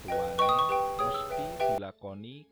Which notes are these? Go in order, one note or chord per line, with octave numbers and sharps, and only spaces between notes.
B4 D#5 G5
B4 D#5 G5 C#6
D#6
C#6
G4 B4 G5
G#4 C#5 G5 D#6
E6
B4 E5 G5
G4 B4 E5 G5